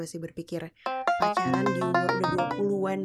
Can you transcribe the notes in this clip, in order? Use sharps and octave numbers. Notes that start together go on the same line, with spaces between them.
C4
F5
G#3
F#4
C5
C5
A3
F4
A#4
D#4
A#3
B4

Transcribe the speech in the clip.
masih berpikir pacaran di umur udah 20-an